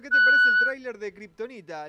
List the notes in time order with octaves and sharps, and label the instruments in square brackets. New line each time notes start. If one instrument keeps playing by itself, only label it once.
[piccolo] F#6